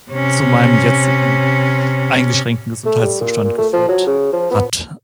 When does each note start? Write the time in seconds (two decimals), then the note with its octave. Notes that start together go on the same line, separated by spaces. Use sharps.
0.11 C3 C#4
2.86 A3
3.02 G3
3.21 A#2
3.45 A#2
3.58 A3
3.73 F3
3.88 F#3
4.07 C#3
4.33 F3
4.51 B3